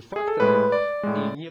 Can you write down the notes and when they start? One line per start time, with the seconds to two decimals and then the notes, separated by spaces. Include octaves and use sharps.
0.16 G#4
0.28 A4
0.40 A2 G#3 B4
0.72 D5
1.03 A2 G#3